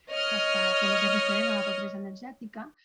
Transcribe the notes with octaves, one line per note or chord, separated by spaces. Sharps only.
C#5 D#5 F6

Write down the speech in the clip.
s'està, tot el que és referent a la pobresa energètica,